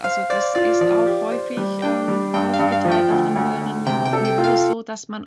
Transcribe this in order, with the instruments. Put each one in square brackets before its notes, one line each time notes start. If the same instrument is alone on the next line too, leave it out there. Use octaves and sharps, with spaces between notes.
[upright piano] C5 [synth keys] F5
[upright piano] C5 [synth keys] D5
[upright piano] F4 [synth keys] D5
[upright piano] F3 [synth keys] D5
[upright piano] G4
C5
G3
[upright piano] D4 [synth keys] G5
[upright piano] G3
[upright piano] G2 [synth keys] G5
[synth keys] F5
[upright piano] G2
[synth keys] F5
[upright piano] F3
[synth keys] G5
[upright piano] D2
D2
D2
[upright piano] C3 [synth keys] G5
[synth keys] G5
[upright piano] A4
[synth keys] G5
[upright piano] F4
[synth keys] F5